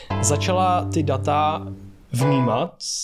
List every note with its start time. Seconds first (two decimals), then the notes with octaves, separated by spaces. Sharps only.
0.10 G2 E4 F4 A4
2.21 E3 G#4 B4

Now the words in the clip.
začala ty data vnímat